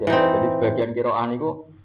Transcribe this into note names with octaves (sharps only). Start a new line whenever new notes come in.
E3 C4 D#4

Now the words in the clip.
jaza. Jadi sebagian kiroan itu